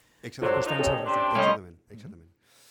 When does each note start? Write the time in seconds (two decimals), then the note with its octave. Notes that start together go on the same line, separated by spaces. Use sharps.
0.42 F#3 D4 F4 A4 C5
0.65 F3 D#4
0.79 C#4 G4 A4
1.06 C3 D4 G5 A5 C6
1.35 G3 A3 C#4 D#5 F5